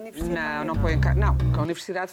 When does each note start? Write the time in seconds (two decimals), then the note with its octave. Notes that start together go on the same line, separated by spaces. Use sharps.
0.21 A#3
0.74 G1
0.89 C2
1.40 B1